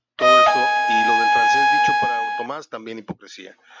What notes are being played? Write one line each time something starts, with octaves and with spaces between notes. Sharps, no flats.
D#5
G#5